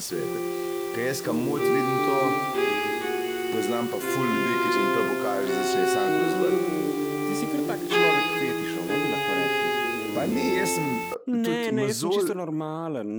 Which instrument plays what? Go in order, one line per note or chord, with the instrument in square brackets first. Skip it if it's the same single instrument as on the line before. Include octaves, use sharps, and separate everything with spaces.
[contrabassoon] F3 [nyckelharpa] G4
[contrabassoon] D#3
A#2
[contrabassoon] A#2 [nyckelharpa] G4
[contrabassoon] B2
D3
C#3
D3
C3
[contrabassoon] A#2 [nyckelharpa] G#4
[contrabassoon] G#2
A2
A#2
[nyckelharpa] F#4
[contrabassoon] C3 [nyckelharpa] F4
[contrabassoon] C#3
C3
B2
C3
[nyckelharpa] F#4
[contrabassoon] D#3
E3
F#3
[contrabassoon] F3 [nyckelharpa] G4
[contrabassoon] F#3
F3
D#3
D3
D3
D3
D#3
D3
F3
F3
[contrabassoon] F3 [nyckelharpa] G#4
[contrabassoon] E3
D#3
E3
[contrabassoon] D3 [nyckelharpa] G#4
[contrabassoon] C#3
C3
B2
A#2
A2
G#2
F2
[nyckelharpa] A4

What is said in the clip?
svetu. Ker jaz kamot vidim to, poznam pa ful ljudi, ki če jim to pokaže, začne sanko zlat. Ti si kar tak človek fetišov, ne bi lahko rekli. Pa ni, jaz sem Ne, ne, jaz sem čisto normalen.